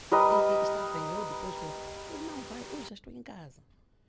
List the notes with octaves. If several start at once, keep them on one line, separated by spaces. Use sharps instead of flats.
G3 A#4 B4 D#5